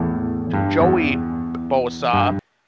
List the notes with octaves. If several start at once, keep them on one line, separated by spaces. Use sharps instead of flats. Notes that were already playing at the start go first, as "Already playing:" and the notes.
Already playing: E2 A2
G2
E2
G2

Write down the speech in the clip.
Joey Bosa,